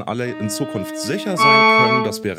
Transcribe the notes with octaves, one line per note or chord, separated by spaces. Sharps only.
D#4
A3 C#6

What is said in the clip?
alle in Zukunft sicher sein können, dass wir